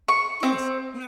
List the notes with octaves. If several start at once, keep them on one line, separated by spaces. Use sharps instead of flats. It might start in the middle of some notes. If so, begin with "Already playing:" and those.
C#6
C4